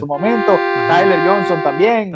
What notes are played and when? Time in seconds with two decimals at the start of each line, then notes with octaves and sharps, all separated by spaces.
0.20 F4 G4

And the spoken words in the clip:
su momento, Imagínate. Tyler Johnson también.